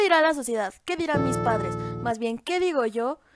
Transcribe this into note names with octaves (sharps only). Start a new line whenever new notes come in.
A#1 D#2 A4 D5